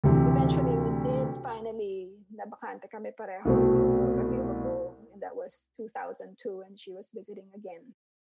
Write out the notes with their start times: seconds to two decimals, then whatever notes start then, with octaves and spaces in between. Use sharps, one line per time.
0.04 D2 C3 E3
3.45 C2 B2 A3 C4